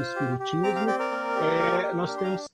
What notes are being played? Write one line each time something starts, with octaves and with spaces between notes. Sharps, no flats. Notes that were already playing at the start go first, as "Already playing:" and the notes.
Already playing: F4 C5
G4
G4
C4 A#5 D6
F5 A#5
C4 D5 G5
A#4 D5
A#3
G4
A#3
G4
D4
C6
F5 A#5